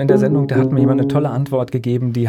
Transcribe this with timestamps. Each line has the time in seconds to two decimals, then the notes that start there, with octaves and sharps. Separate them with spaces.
0.09 G#3
0.31 C#3
0.55 C3
0.78 C#3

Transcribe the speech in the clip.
in der Sendung, da hat mir jemand eine tolle Antwort gegeben, die